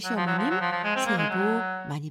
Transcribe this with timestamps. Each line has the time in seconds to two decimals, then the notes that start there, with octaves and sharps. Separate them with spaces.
0.04 F#3
0.16 F3
0.27 F#3
0.38 F3
0.51 F#3
0.61 F3
0.72 F3
0.84 G#3
0.96 C4
1.06 A#3
1.18 G#3
1.30 F#3